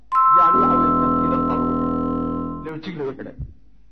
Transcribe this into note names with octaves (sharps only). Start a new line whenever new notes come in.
C6 E6
E1